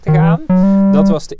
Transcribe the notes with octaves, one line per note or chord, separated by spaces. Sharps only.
D#3
E3
F#3
G3